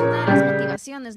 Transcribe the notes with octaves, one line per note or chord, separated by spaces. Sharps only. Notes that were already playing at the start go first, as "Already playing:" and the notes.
Already playing: A#2 F3 A#4 C#5
C#3 G3 G4